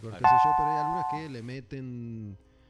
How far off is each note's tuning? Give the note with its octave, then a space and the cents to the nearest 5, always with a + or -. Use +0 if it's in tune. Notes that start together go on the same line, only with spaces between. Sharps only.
F#5 +0 A5 -10 C6 +0